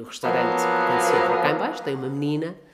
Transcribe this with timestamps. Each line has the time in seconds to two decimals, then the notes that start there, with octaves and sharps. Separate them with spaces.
0.24 F3 F#3 A#3 B3